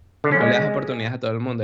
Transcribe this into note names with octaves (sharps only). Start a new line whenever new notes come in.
D3
C#4
G#3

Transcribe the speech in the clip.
y no le das oportunidades a todo el mundo.